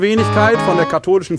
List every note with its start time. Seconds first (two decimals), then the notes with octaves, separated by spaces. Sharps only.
0.17 G#2 D4
0.36 C#4
0.54 D#3 G#3 C#4
0.73 C#4